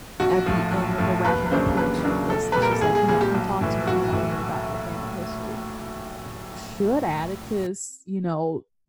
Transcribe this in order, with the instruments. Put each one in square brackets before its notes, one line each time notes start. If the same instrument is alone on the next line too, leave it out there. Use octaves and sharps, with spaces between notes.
[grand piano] A#1 [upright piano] F#4
[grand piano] A2 F3
A#1
A2 F3
[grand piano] D#2 [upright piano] B4
[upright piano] B4
[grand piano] C#3 F#3 A#3 D4 [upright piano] C5
[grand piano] D#2 [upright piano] B4
[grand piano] C#3 F#3 A#3 D4
[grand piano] A#1 [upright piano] A4
[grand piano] A#2 G3 [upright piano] B4
[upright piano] A#4
A4
[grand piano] A#1 [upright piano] G#4
[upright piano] G#4
[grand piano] A#2 G3 [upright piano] G#4
[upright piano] G4
[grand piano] B1
A2 E3
[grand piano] B1 [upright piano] F#4
[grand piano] A2 E3